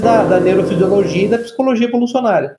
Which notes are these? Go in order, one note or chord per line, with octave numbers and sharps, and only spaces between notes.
E2 C3 D#3 E3 F#3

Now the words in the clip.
da, da neurofisiologia e da psicologia evolucionária.